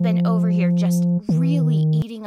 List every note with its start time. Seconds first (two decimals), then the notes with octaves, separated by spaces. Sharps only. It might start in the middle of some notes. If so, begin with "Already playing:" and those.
Already playing: F3
1.29 D#3
1.37 E3
1.62 D#3